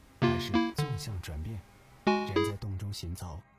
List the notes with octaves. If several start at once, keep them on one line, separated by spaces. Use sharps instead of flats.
C3 A#3 F4
A#3 E4
D3
G#3 F#4 G#5
E4 G#4